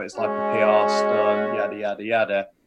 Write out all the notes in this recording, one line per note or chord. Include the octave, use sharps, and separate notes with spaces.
G#3 C#4 F#4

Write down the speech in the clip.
it's like a PR stunt, yada yada yada.